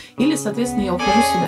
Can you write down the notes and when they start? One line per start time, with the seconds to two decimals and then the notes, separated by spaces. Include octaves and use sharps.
0.18 C#3
0.52 B3
0.99 C#4 G#4 A4 D5 G#5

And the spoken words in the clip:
или, соответственно, я ухожу сюда.